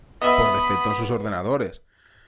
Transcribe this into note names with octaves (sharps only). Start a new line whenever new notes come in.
B3 D#5 E5 B5 D#6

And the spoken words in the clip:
por defecto en sus ordenadores.